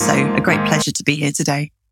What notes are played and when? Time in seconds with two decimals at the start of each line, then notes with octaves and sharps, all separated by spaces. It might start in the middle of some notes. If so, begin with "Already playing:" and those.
Already playing: G#2 F3 A#3 C6
0.48 G#2 D#3 A#3